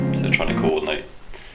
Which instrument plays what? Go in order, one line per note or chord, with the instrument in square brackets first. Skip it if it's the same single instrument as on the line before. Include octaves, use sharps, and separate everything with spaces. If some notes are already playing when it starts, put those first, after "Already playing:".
Already playing: [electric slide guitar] C#3 F3 G#3 C4
A2 F3 A#3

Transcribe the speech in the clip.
So they're trying to coordinate,